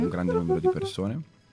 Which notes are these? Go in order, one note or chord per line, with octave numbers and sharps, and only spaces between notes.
A4
B4
A4
F#4
F#4
G4